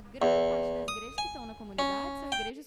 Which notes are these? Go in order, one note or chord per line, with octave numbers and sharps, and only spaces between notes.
E2
D#6
G#5
C#4
G5